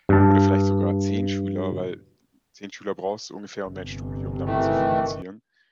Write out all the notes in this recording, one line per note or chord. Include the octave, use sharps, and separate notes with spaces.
G2 A5
G1 C3
D#3 E3 A3